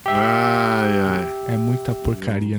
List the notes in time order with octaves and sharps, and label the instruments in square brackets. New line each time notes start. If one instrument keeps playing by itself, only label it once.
[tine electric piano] G4 E5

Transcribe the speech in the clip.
Ai, ai. É muita porcaria,